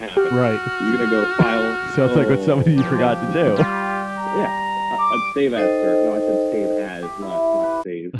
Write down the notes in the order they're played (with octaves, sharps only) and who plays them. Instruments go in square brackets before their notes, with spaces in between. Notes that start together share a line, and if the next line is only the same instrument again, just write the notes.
[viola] F#4 [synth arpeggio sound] G4 [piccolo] F6
[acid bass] F3 [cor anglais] G4
[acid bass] G3 [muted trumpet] F4
[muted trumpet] A#5
[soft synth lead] D6
[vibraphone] D#4 A4 C5 D#5 G5
[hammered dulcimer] G4
E4
B4